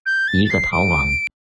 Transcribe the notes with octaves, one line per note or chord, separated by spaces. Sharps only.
G6
A6
A6
C7
D7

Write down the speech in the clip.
一个逃亡，